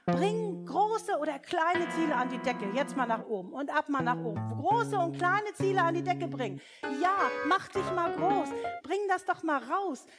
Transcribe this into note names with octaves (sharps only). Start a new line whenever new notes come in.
F3
F3 F#3 A#3 B3 E4
E3
A2
C#3
C#3
D4 G#4 F#6
B4 C#5 C#6 D#6 G6
C#2
E5
F#4
D#3
C#4
A#4
F5